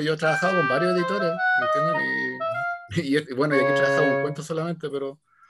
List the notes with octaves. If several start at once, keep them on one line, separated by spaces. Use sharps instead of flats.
G5
G4
E5
C5
E5
F#5
D#5
A#5
E5
F5
C#3 C#5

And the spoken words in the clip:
Yo he trabajado con varios editores, ¿me entienden? Y, bueno, y aquí trabajamos en cuentos solamente, pero,